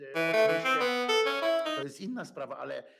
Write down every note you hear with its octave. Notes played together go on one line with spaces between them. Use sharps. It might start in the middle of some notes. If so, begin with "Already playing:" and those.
E3
A3
E3
C4
B3
A4
C#4
E4
D#4